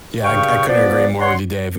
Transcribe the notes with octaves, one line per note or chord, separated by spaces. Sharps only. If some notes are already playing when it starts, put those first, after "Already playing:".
G2 C#3 F5 G5 C#6
F3 B3 B4 D5
D4 C#5 F#5 C6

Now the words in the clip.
Yeah, I, I, couldn't agree more with you, Dave.